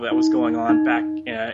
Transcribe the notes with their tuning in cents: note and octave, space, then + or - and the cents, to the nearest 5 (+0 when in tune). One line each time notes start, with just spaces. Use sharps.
D#4 +30
D#4 -5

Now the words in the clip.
that was going on back uh,